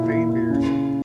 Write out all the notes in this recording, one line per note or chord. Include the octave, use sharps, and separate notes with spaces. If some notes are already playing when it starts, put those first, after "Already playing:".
Already playing: A#2 E4
E4
E4
C#3